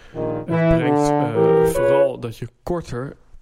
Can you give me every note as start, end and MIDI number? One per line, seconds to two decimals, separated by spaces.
0.14 0.39 34
0.14 0.39 46
0.14 0.39 51
0.49 0.75 52
0.49 0.75 64
0.81 1.25 50
1.35 1.68 52
1.35 1.68 67
1.35 1.68 70
1.74 2.03 65
1.74 2.03 68
1.74 2.03 71
1.74 2.03 73